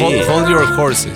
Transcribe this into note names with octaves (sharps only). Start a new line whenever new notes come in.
D5
B4
C5
E4
F4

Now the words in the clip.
hold, hold your horses.